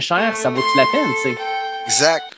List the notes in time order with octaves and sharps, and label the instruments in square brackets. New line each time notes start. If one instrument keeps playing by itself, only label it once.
[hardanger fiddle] A3
C6
A4
G5
F#5